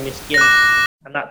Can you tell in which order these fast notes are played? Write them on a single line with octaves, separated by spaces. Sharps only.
A#6 F#6 D6